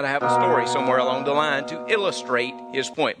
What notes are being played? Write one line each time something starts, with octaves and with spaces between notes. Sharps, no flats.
B2 A#3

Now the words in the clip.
to have a story somewhere along the line to illustrate his point.